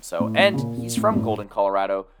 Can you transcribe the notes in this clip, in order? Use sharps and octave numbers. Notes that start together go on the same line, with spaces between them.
A2
A2
C#3
A#2
A#2
A2
G2
A2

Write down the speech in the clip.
So, and he's from Golden, Colorado.